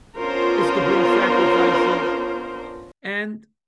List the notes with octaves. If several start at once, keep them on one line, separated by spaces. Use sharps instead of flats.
B3 C#4 D4 F4 A#4 C5